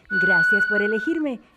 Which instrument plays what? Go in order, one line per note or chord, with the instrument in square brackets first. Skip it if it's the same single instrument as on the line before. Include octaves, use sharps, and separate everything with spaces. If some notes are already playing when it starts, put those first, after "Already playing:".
[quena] F#6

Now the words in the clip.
Gracias por elegirme